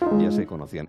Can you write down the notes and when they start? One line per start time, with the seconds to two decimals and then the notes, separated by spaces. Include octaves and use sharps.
0.02 F4
0.07 D#4
0.11 G#3